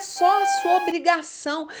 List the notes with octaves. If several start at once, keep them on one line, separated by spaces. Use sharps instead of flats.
G5
G#5